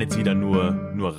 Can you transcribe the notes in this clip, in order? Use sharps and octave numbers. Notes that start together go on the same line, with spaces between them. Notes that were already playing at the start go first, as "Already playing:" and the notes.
Already playing: F#2 D3
G3
G3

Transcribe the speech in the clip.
jetzt wieder nur, nur